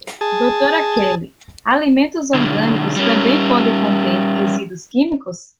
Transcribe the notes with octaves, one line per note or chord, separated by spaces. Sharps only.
G#4 A5
B1 D3
G3 C#4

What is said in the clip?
Doutora Kelly, alimentos orgânicos também podem conter resíduos químicos?